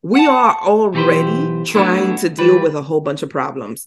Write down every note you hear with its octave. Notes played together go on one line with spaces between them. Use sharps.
F#5 A5
B1 E3 G4 G#4 B4 C5
F#3 A3 B3 C4 D4 E4
E3 G3 B4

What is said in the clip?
we are already trying to deal with a whole bunch of problems.